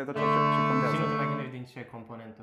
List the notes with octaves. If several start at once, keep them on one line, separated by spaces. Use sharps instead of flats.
D3 A3